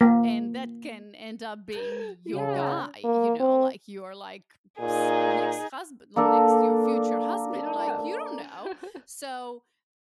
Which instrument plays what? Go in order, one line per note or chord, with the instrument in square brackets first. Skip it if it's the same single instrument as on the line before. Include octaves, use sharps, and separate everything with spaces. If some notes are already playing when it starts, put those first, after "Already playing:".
[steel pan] A#3
[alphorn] C#3
A#3
C4
[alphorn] A#2 [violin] D#4 G#4
[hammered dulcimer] A#3 D4 A4 A#4